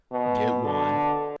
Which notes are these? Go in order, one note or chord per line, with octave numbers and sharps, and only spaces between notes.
B2
D3